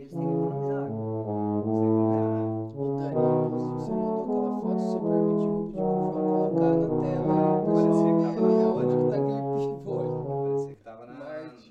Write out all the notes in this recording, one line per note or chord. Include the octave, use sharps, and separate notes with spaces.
C#3 E3
C#3
A2
G#2
A2
C#3
B2 D#3
B2 D#3
F#3 A3
G#3 B3
F#3 A3
E3 G#3
D#3 F#3
D#3 F#3
C#3 E3
B2 D#3
D#3 F#3
E3 G#3
F#3 A3
B2 D#3
C#3
B2 D#3
C#3